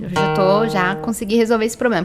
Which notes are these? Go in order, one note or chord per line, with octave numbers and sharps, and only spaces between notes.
D#3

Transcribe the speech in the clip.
Eu já tô, já consegui resolver esse problema.